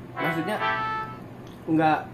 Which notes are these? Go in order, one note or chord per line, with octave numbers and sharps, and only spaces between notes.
C4 E4 F#4 B4 F#5
A3 E4 G4 A4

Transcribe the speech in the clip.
maksudnya nggak